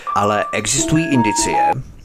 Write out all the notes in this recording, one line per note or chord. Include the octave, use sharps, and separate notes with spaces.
D6
E4
G#6
A#5
E4
G#5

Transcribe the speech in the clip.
ale existují indicie,